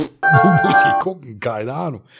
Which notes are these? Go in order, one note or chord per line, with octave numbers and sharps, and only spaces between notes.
G5
A3 F5
G5
D4 F4
G5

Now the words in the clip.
muss ich gucken, keine Ahnung.